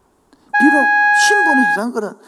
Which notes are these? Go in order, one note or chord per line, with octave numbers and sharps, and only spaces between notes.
G#5